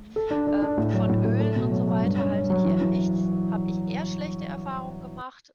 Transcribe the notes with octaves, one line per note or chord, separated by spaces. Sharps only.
A4
D4
D4
D4
A2
F#3
A2
A2
A3
B2
F#3
F#3
G2
C#4
C#4
F#3
E3
E3